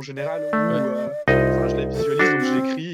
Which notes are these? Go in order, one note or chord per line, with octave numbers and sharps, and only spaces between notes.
D5
A3
C2 D#4 F4 D#5
A4
D4 F#4 C5
C4